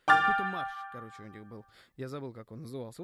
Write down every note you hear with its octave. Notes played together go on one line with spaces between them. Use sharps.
G5 D6 F6 A6